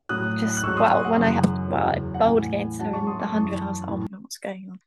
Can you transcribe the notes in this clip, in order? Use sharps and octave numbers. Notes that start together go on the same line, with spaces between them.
A2 F#3 D#6 F#6
F#6
G#2 F#3 C#6 E6
C6 D#6
G#5
F#5
F#2 C#3 E3
E2 C#3 F#3
F#5
A2 E3 G#5
G#2 F#3 F#5 A5
A5 C#6
C6 D#6
A5 C#6
F#2 E3
A2 E3